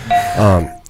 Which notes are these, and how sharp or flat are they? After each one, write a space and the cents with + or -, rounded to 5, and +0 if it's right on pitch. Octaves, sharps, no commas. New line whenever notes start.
F5 +15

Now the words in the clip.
Um,